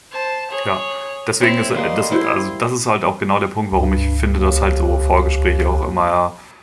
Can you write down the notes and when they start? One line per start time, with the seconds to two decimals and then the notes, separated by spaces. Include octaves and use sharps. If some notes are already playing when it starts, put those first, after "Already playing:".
0.11 C5 A5
0.50 G#4 C#5
1.40 C4 E4 C#5
1.75 G3 A#3 D#5 C6
2.12 E4 G4 C5
3.72 C#2 G2
4.31 D#2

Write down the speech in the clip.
Ja, deswegen ist das, also das ist halt auch genau der Punkt, warum ich finde, dass halt so Vorgespräche auch immer,